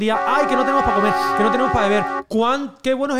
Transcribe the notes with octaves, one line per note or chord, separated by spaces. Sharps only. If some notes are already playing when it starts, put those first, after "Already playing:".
C#4 F#4 G4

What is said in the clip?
día, ay, que no tenemos para comer, que no tenemos para beber, cuán, qué buenos